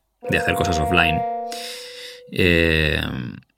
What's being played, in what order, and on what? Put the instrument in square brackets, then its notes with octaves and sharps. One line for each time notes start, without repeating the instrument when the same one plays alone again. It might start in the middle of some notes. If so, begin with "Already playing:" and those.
[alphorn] A#3 [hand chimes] B4 C5